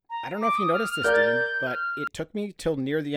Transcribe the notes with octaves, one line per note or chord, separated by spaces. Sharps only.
A#5
D6
D#6
F6
F6
A#4 D5 G6
A6
G6
G6
F6